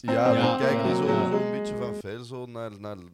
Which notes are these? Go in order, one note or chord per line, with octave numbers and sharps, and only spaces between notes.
C4
C4
C4
A#3
F#3
F#3
G#3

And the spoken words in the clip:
Ja, dan kijken ja, die zo, zo een beetje van ver zo naar, naar